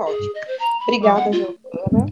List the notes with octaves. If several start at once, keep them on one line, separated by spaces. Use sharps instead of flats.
G#4
D#5
C5
A#5
B5
D6
F#5
F4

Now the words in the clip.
ótimo. Obrigada, Giovana.